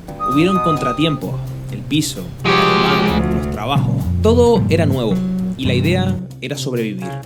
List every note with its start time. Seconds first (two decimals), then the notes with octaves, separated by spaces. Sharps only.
0.20 D#6
2.46 F3 G#3 F#4 G4 C#5
3.09 D2
3.75 A#2 C#3 F#3 G#3
4.05 F2
4.55 G2 A#2 F3 G3
5.11 F#3
5.65 G2 C3 E3